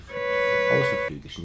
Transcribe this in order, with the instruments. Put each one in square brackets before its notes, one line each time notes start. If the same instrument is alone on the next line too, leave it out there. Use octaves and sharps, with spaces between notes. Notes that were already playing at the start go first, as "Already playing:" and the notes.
[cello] B4 C#5